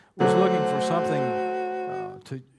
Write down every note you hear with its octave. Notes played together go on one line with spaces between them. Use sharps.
D3 F#3 A3 F#4 C5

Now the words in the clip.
was looking for something uh, to